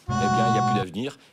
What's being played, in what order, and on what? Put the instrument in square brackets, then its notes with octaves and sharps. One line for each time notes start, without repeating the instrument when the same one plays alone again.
[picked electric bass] B2 G#3 A3 [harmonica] F#4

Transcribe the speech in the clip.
eh bien, il n'y a plus d'avenir